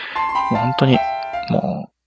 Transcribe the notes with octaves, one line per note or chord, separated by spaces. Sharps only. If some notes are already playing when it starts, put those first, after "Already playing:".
Already playing: B6
A5 C6
C6
G5 B5
F5 A5
E5 G5
F5